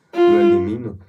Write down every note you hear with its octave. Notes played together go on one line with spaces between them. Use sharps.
F4